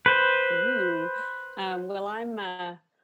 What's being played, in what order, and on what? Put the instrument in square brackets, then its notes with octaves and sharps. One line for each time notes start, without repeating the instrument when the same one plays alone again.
[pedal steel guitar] B4 C5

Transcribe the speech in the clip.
Ooh, um, well, I'm. Uh,